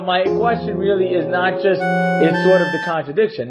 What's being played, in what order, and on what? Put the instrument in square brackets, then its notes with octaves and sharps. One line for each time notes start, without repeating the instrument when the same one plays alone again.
[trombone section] E2 [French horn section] A2 F3 [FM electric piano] F4 G#4
[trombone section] B2 [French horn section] C#4 G4 C#5
[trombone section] F3 [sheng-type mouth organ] F#5
[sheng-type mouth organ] A5 G6